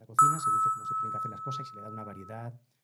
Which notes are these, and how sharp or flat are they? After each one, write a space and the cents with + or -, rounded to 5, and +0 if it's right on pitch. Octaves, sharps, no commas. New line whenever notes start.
E6 -25